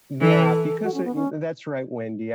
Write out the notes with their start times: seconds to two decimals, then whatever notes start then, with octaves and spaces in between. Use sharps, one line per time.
0.21 E3 A4
0.83 F#4
0.94 C#4
1.05 B3
1.15 C#4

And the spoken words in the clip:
Yeah, because it, that's right, Wendy.